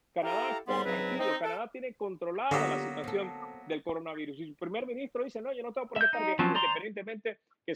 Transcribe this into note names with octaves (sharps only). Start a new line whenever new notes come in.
E4 G4 A4 F5 A#5
D#2 G#2 G3 B3 C6
C#2 G#2 F#3 C4 B4
C4 D#4
A4
D3 F#3 A#3 B3 F4 G4
C4 A4
E5 G6
D#4
F3 F#3 C4 C#4
C5 D5 A#5 C6